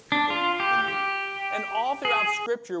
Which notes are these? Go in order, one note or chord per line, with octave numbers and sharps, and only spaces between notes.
D4
F4
G4
G4
G#4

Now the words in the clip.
people in need. And all throughout Scripture,